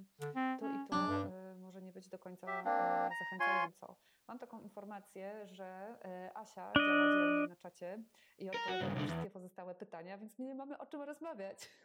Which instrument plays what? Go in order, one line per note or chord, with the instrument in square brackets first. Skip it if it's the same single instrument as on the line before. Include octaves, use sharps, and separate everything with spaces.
[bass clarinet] D3
C4
C#4
[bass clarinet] F#3 [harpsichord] D4
[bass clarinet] G2
[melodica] G4 E5
A#3 C4 D4
A#5
F4 C#5 G#5 C6
[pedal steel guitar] D4 D#5
[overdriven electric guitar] A#4
F#4
G2 C#3
C2 D3
E2